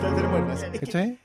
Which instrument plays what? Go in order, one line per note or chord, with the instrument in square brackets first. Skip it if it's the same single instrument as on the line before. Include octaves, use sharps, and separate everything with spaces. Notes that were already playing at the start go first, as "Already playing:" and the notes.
Already playing: [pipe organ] F2 C#3 F3 A#3 [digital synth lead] C#4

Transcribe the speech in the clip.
La tenemos en la- Es que, ¿Cachai?